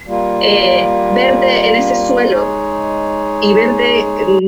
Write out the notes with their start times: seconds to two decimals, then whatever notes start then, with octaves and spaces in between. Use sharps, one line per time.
0.07 G3 A#3 F4
2.32 G#3 D#4 G#4 C#5